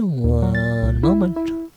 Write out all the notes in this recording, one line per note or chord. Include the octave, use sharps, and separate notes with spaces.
D#2
F#3
A6
C2
E4
E4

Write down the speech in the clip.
one moment.